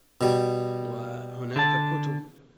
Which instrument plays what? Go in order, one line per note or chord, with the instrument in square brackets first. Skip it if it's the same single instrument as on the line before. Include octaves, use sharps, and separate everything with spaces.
[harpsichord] B2 G3
[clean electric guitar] D3 A5